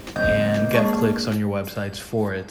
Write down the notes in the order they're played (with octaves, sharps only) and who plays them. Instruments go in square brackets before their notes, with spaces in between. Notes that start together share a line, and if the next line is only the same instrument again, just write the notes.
[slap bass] F#1 C4 [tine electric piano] D#5 [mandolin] G6
[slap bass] A#3
[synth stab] G#3 D4 C#5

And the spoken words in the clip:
and get clicks on your websites for it.